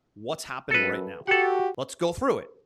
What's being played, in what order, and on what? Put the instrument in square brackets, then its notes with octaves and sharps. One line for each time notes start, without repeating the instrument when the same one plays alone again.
[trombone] F#2 [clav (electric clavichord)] A4 B4
[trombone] F#4 [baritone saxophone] G4 [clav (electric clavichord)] A4 F#5